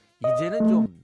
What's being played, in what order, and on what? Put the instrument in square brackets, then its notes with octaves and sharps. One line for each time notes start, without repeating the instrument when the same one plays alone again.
[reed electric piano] D#5
A3